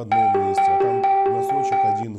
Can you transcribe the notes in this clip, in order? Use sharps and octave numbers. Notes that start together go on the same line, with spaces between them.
G5
G4
G5
G4
G5
G4
G5
G5